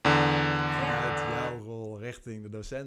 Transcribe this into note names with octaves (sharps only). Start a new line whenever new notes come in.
E2 D3